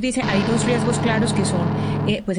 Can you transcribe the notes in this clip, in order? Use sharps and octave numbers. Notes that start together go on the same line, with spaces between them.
G#2 D3 F3 G#3 A3